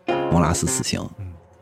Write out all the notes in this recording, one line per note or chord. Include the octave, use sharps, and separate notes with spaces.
C#2 C#3 G#3 C4 F4
C3